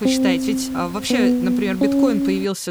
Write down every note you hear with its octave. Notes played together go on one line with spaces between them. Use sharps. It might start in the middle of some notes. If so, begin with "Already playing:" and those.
C4
B3
C#4